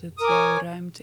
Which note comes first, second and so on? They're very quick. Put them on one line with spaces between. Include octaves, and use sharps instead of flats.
D#6 A#4 D6 G#5 C#5